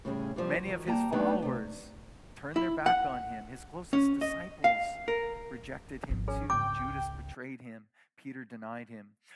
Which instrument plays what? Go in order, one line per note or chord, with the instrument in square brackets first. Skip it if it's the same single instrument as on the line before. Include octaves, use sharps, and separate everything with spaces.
[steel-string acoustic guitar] A2 C#3 G3 C#4 G#4
G2 E3 F3 G3
D#3 F3 F#3
G3 A#3 G5 A5 A#5
F#3 G3 A3 B3 D4 D#4
C3 A3
[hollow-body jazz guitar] E4
F#5
C#4
D#5
F5
A#4
[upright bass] G#1 F3
[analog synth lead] C#4 [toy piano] G#4
[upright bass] G#1 C#2 [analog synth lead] G5 [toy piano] D6